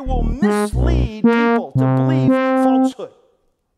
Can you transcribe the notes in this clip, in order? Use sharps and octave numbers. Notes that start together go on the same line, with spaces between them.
D#1
G#3
B1
A#3
C3
C4